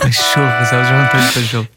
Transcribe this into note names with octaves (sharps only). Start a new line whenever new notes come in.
E4 B4 D5 F#5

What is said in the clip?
pachorra, sabes? Já não tenho pachorra.